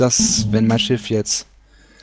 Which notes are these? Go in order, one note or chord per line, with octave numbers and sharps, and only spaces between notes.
A3
G3
A2
G#3